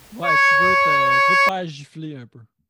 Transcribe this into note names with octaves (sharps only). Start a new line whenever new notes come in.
C#5